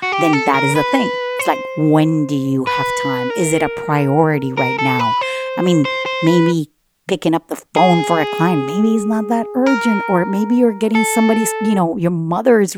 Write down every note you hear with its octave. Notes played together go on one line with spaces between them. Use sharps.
F#4
G4
A4
A#4
B4
C5
B4
A#4
A#4
A4
B4
C5
C5
C5
B4
G#4
A#4
A4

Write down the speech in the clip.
Then that is the thing. It's like, when do you have time? Is it a priority right now? I mean, maybe picking up the phone for a client. Maybe it's not that urgent, or maybe you're getting somebody's, you know, your mother is